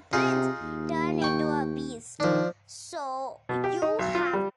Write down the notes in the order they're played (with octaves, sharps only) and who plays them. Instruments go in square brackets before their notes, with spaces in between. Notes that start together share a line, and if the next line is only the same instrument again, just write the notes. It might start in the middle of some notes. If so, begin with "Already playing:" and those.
[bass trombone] C3 [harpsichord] D#4 F4 G#4
[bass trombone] D#2
[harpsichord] G5 C#6
[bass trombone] D#3 [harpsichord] F3 D4
[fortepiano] B2
G4
D#4
B1
F4
G3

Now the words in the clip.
prince turned into a beast. So you have